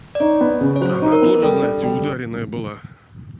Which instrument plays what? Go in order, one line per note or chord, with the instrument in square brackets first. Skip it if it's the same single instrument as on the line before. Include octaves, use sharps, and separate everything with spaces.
[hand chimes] D5
[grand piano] D#4 [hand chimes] C#5
[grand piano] B3
C#3
[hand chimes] C#5
[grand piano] F#3 [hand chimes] C5
[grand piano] D#4
[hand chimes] A#4
[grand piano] B3
[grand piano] G3 [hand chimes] A4
[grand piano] D4
G3